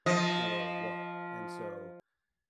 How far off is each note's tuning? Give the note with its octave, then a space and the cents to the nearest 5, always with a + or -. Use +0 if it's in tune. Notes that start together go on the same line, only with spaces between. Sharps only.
F3 +0 D#5 +0